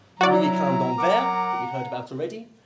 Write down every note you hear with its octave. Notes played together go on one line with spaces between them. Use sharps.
F#3 E4 F#4 D5 A#5
F#3 A#4 F#5 D6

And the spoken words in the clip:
Louis Cahen d'Anvers, that we've heard about already,